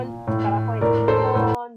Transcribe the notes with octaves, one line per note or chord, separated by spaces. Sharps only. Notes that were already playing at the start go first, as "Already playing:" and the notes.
Already playing: A#2
A2
A2 A#4 D5
A4 C5
A2